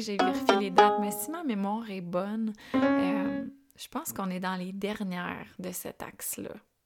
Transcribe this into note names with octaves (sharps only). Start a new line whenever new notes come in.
F#3 C4 F#4
C#4
C4
G3 G4
G#3 G#4
C4
C#4